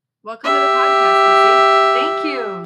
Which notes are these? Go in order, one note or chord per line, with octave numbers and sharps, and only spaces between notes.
G4 E5